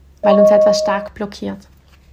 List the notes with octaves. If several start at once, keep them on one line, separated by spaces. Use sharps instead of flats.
D#5
C#6
D#5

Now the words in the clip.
weil uns etwas stark blockiert.